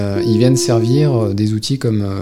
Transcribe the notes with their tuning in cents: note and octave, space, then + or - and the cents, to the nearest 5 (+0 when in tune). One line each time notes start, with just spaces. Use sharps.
F4 -15
F4 +0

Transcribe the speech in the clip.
ils viennent servir des outils comme